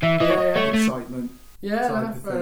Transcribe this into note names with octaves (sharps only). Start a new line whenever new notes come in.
E3 E5
E3 D#5
C#5
D#5
A3 C#5
A3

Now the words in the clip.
Yeah. Yeah. excitement. Yeah, no, fair thing.